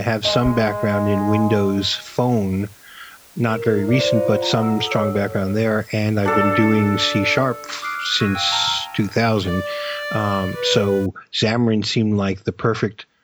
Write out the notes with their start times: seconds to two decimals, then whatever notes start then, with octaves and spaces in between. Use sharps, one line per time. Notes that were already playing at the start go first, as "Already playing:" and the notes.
0.25 G#3 D#5
3.49 A#4
3.62 C7
3.75 E4
3.89 D5
4.00 C5
4.16 F4
4.30 F#5
4.42 A#5
4.63 E6
4.79 A4
4.92 C#5
6.25 D4 A4
7.82 D6 D#6 F6 F#6 C7 D7
8.06 F#6
8.20 C#6 E6 G#6 A#6 D#7
8.35 F5 G5 E6
8.51 A5 A#5 F6
9.45 D5
10.55 B4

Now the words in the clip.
have some background in Windows Phone, not very recent, but some strong background there. And I've been doing C Sharp since 2000. Um, so Xamarin seemed like the perfect